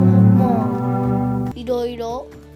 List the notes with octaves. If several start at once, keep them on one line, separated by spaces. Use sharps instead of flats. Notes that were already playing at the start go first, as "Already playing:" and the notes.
Already playing: A2 F#3 A3 C4
B2 G3 B3